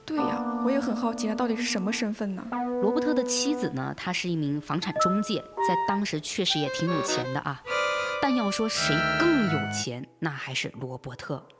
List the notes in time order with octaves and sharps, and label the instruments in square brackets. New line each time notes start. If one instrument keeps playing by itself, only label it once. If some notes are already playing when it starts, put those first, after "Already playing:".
[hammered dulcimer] A#3 B3 D4
[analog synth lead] B3
[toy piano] D#4
D#5 E6
[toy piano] G4 [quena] A#5
[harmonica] G5
C5
G3 C#5
F#3 B3 D#4
C5
[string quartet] B4 C5 D5 D#6 F6
D5
D2 D#3 E5 G5 E6 F6
G#2 F#5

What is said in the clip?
对呀，我也很好奇，他到底是什么身份呢？罗伯特的妻子呢？她是一名房产中介，在当时确实也挺有钱的啊。但要说谁更有钱，那还是罗伯特。